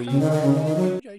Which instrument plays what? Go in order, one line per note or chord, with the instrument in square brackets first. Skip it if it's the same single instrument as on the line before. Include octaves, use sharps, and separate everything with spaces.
[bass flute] C#3
D#3
D#3
C#3
D#3
D#3
F#3